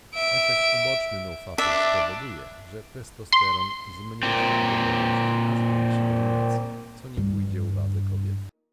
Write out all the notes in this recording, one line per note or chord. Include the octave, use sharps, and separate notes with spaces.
E5 D7
D4 E5
C6
A#2 C4
G2